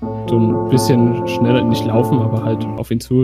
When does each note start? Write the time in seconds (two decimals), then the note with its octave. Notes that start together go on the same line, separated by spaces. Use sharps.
0.02 A2
0.26 F3
0.50 A2
0.74 A2
0.97 F3
1.22 C4
1.45 D4
1.68 A2
1.93 A2
2.16 A2
2.41 D4